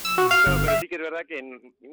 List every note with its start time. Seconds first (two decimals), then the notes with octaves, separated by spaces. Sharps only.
0.05 E6
0.18 F#4
0.31 F5
0.46 G1
0.68 E5